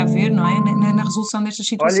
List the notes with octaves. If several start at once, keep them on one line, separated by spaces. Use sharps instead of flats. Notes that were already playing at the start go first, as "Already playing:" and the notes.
Already playing: D3 F3 A3
C6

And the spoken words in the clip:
haver, não é, na, na resolução destas situações.